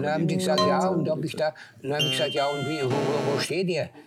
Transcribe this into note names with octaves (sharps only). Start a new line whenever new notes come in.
F#3
D#5 C6
C3 F7 G7
F5
B2 D#3 A3